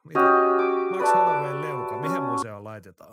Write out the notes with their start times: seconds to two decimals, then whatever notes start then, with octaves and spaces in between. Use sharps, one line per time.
0.15 C#4 F#4 G4 D#5
0.59 D6
1.00 B4 D5 E5 A5
1.27 D6
2.03 C#4